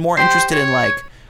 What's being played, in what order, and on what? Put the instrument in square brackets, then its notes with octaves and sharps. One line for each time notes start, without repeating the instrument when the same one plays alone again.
[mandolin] G4 C6 [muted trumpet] C5
[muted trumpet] C#5